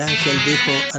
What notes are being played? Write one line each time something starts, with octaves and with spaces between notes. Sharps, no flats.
A3
E3
F#3
G#3
B3
C#4